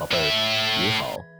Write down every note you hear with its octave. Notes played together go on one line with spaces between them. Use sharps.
A2 E5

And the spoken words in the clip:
宝贝儿，你好，